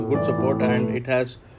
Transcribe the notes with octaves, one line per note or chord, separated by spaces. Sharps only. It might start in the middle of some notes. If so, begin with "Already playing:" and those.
Already playing: A2 A3
E3 D5
A2
A3 B4